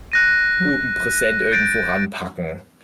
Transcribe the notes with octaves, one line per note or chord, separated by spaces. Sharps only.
F#6 A#6 D#7
G6 A6 D7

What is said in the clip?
oben präsent irgendwo ranpacken.